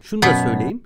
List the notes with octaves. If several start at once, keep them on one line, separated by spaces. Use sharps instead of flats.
F#2 B2 B3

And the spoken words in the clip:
Şunu da söyleyeyim.